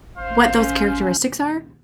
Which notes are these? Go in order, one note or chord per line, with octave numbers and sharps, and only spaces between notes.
A1 C5 F5 C6
C#4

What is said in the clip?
what those characteristics are,